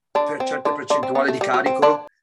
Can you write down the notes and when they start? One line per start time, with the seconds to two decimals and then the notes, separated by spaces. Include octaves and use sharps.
0.15 D3 D4
0.40 C4
0.65 D3 D4
0.90 D3 D4
1.03 C4
1.15 B3
1.28 A3
1.41 G3
1.54 F#3
1.66 C4
1.82 D3 D4